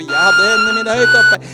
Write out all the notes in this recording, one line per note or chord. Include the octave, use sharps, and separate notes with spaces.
F6
F#6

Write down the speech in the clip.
Og jeg hadde hendene mine høyt oppe.